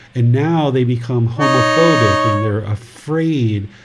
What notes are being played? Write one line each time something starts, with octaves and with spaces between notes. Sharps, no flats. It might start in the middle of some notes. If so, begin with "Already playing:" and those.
D#4 C#5